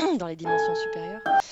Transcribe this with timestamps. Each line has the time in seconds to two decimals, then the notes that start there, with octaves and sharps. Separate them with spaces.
0.45 A4 G#5 G#6
1.26 G5